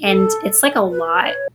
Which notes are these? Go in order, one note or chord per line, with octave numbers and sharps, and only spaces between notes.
A4
B4
C#5